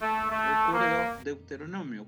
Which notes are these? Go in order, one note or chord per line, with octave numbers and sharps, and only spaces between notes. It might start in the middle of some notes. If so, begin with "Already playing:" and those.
Already playing: A3
A3
A#3